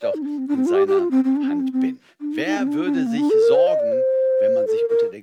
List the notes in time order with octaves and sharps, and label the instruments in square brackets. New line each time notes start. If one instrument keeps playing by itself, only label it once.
[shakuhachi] D5
D#4
C4
D4
C4
D4
C4
F4
G4
G4
F4
C4
C4
D4
C4
D4
C4
C4
D4
D#4
D#4
C4
D4
D#4
D4
C4
A#3
D4
A4
A#4
C5
D#5
D5
C5
A4
A#4
A#4